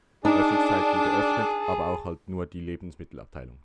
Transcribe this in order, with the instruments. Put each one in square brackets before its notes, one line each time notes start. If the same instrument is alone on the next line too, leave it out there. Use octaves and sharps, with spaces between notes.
[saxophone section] D4 [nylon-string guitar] D#4 [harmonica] G#4 A5